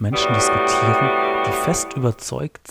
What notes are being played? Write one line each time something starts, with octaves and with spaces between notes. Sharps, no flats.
A2 C3 G3 B3 F#4 G4